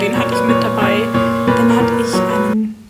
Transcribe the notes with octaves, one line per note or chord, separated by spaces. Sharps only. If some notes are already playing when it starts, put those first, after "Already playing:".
Already playing: A#2 F#3 D5
A#2 C#5
B4
A#2 C#5
A#2 C#5
A#2 C#5
A#2 B4
A#4
A#2
B4
F#3 C#5
B4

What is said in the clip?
den hatte ich mit dabei, dann hatte ich einen